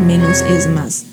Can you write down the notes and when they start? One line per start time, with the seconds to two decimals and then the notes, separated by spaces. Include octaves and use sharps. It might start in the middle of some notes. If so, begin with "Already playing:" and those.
Already playing: F2 C3 F#3
0.21 C#5